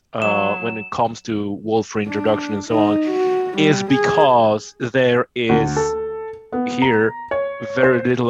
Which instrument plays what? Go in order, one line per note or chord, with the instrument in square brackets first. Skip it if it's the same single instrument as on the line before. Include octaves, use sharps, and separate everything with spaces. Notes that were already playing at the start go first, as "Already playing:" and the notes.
[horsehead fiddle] F#3 [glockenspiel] E7
[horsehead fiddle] D4
D#4
F#4
G3
G#4
[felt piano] D2
A4
B3
A#5
C#5
C5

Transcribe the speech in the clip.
uh, when it comes to wolf reintroduction and so on is because there is here very little